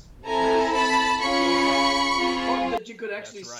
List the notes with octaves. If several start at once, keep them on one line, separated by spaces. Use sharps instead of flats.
C4 E4 A4 G#5 A#5
A5 B5
C#4 F4 G#4 B5 C#6
C4 F4 G#4